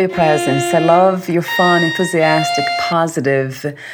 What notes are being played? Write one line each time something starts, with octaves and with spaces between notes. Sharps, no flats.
F4
A#5
F5